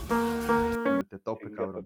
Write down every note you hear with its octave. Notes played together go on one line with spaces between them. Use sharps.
A#3
A#3
C#4